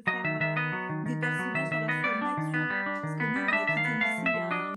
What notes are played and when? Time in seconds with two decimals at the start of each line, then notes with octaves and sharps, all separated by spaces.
0.07 F#3 D#5
0.24 D#3 E5
0.40 D#3 E5
0.56 B3 D#5
0.72 F#3
0.89 D#3
1.06 D#3
1.23 B3
1.39 F#3
1.54 D#3 E5
1.71 D#3 E5
1.88 B3 D#5
2.04 G3 D5
2.21 D4
2.37 D#3
2.54 B3
2.70 G3
2.86 D4
3.03 D#3
3.20 B3
3.36 G3
3.48 D#5
3.52 D4 E5
3.67 D#3 E5
3.77 F5
3.85 B3
4.01 A3 F5
4.18 F3
4.26 E5
4.34 F3
4.51 D4 D#5